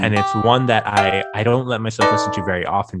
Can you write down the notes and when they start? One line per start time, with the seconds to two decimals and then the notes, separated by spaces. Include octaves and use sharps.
0.16 G4
0.97 G4 E5 F5 G5
2.01 D#4 A4 B4 D5